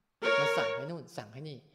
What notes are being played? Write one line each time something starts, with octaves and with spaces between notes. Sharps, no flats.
A#4 C#5